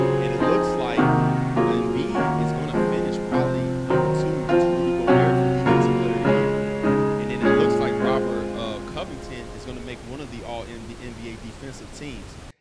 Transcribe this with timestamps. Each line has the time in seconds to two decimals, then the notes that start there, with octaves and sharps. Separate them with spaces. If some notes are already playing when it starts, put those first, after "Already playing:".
Already playing: C#3 F#3 C4 F4 G#4
0.39 F3 C4 D#4 G#4
0.97 C3 D#3 A#3 D#4 F#4
1.56 F#3 A#3 F4 G#4
2.15 D#3 A#3 C#4 F#4
2.73 F3 G#3 C4
3.32 C3 F3 C4
3.90 D#3 F#3 C4
4.49 F3 C4 F4
5.07 C3 F#3 C#4 F#4
5.66 C#3 F#3 A#3 F4
6.25 C#3 G#3 C#4
6.83 C#3 G#3 D#4
7.42 A#2 G#3 C#4 G#4
8.00 G#3 C4 F4